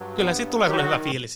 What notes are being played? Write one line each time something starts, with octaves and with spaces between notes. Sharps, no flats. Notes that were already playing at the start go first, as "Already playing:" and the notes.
Already playing: G2 F#3
B3
F#3
G4
D#3 F#4